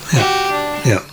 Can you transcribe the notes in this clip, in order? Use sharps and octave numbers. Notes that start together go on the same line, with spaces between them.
F#4 G4
D4